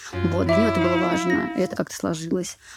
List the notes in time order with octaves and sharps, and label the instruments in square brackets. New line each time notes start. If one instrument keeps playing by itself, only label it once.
[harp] F#2 [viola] F4
[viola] E4 [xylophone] E5 [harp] D6
[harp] F5
[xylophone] A#6